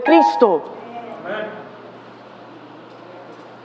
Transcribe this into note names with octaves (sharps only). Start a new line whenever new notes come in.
G#5 A#5